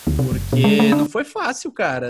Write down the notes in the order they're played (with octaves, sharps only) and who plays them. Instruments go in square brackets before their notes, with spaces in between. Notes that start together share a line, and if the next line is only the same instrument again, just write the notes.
[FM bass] D2
C3
F#1
B2
G#3
A3
D4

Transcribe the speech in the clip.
porque não foi fácil, cara.